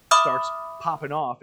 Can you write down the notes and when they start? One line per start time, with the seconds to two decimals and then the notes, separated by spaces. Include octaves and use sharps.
0.11 E5 B5 D6 D#6 F6